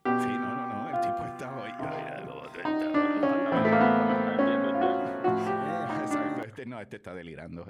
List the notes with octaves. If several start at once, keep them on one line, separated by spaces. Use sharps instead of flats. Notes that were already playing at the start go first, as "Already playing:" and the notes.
B2 G4
F4
C3 D#3
D#4
D4
C#4
A2 E3 C4
A3
A#3
B3
C4
C#4
F4
F#4
A2 F3 F#4
G4
F4
D#4
D4